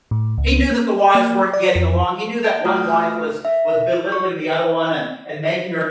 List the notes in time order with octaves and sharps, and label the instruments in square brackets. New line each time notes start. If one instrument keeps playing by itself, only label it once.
[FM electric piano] A2
C#2
A#3
D5
A#3
D5
F2
[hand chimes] A5 G6 D7
A3 F4 F#4 D#6 F6
E5
C#6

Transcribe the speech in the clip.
He knew that the wives weren't getting along. He knew that one wife was, was belittling the other one and, and making her